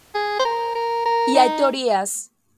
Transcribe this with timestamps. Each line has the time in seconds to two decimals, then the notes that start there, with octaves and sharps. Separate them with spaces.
0.15 G#4
0.39 C5
0.45 A#4
0.75 A#4
1.05 A#4
1.35 D#4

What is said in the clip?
y hay teorías